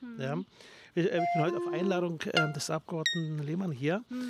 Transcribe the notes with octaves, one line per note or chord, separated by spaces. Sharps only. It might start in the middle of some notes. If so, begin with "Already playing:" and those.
F5
F4
F5
A#6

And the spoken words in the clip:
Ja. Ich, äh, ich bin heute auf Einladung äh, des Abgeordneten Lehmann hier,